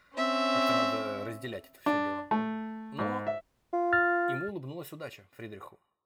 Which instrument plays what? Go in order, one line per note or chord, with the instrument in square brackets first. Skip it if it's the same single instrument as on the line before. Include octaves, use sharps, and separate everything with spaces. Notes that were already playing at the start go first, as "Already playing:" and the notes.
[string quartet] C4 C#4 E5
[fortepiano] D4
A3
G#2
E5
[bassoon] F4
[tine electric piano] F6 A6